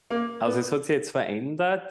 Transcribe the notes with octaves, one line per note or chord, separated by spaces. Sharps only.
A#3
B3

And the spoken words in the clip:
Also es hat sich jetzt verändert.